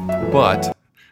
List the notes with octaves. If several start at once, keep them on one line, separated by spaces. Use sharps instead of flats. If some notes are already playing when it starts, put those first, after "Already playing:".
Already playing: F#2
E5
E3 A3
C#5
F#5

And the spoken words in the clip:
But